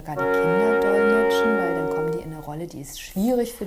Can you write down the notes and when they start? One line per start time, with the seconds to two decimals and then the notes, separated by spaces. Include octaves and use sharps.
0.17 F#3 C#4 A#4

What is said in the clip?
gar die Kinder dolmetschen, weil dann kommen die in eine Rolle, die ist schwierig für